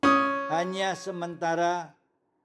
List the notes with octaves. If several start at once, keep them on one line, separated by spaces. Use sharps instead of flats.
C#4 D#6